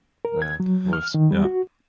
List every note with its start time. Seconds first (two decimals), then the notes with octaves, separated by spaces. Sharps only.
0.25 A#4
0.42 G#6
0.60 F#3
0.93 F6
1.14 D#3
1.31 G3
1.45 F#4